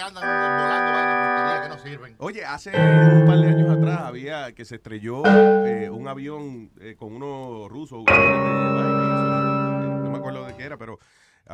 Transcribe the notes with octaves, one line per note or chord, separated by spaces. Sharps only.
B3 G4 D5 G5 G#6
D#3 E3 A4 C5
G3 A4 D5 G5
C#2 G3 A#4 C#5 E6 D#7